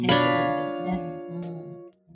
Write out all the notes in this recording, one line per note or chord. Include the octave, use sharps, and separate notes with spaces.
D4 F4 C#5 F5 B5